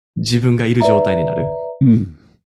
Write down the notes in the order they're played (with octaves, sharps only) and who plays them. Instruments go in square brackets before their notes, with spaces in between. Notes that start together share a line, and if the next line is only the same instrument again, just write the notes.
[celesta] B4 D5 E5 A#5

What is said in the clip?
自分がいる状態になる。うん。